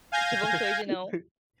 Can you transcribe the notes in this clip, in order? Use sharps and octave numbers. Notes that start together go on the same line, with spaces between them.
F5 G#5 G6 G#6 A#6